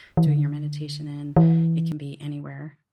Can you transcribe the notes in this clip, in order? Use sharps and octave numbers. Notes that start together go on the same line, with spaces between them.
E3
D3
E3